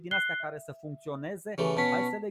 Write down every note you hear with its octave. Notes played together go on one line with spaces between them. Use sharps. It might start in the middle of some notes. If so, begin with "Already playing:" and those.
F#6 C7 G7
E5
C#3 E3 A3 G4
B2 C#4 A5 B6